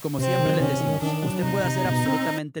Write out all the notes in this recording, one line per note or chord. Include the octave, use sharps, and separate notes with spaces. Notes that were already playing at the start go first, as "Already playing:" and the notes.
C3 C4
D#3
C3 C#4
D#3
D#3 D4
F#3
C3 D#4
C3
B2
C4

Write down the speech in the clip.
como siempre les decimos, usted puede hacer absolutamente